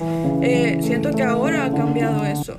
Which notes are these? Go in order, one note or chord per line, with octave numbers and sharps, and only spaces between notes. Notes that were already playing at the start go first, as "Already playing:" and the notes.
Already playing: E3
C#3
E3
A3
A3
C#3
D3
D3